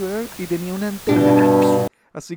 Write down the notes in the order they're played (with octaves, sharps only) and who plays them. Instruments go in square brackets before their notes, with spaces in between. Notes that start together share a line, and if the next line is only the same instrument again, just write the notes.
[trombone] G2 [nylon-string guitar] B2 G4 [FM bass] D4